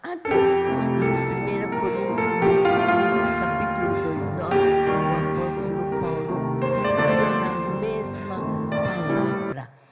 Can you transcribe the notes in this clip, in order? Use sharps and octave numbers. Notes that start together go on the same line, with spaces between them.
A4
F2 G4
C3 F3 A3
C2 A4
A#2 G3
A#1 A#4
C5
A#2 F3 A3
A4
A#1 G4
F4
A2 A3
F4
D#2
D3 A3
G1 G4
G2 D3
D#2 G4
D#3 G3
D#2
D3 G3
C2 A#4
C3 D#3 A3
D#2 C5
D5
D3 F3 A3 D5
C5
D#2
D3 G3
G1
F2 D#3 A3
A#1 D5
A2 G3